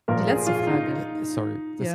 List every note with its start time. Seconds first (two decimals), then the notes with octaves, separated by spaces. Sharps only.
0.08 A#2 F3 A#4
0.27 G#4
0.47 F4
0.67 D#4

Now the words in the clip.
Die letzte Frage. Äh, sorry, das ja.